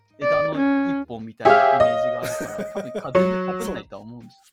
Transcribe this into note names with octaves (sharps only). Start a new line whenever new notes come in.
D5
C#4
G4 G#4 C#5 E5 F5
D#5
F#3 C#5